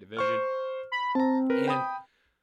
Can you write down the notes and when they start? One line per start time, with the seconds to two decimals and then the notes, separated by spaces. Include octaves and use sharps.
0.17 C5 C#6 F6
0.92 B5
1.15 C4 A5 A#5
1.50 A#4 B4
1.67 G5 B5 D#6